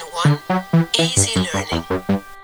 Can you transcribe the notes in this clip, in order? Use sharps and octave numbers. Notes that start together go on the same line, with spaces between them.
D3
F#3
E3
E3
G2
F#2
G2
E2
F#2
G2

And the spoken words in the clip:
1 Easy Learning.